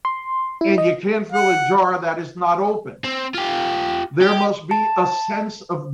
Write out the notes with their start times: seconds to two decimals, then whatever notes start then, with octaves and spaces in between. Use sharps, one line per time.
0.05 C6
0.61 E4
0.78 D#5
1.32 F#5
3.04 C4
3.34 F4 G4
4.22 G4
4.71 A5